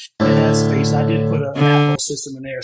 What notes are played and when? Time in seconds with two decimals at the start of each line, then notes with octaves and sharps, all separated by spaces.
0.20 D2 A2
1.57 D3